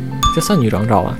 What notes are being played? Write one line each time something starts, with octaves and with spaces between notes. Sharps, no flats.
D6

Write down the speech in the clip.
这算女装照吧？